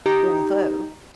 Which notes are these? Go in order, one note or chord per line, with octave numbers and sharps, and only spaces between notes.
D#4 G4 A#5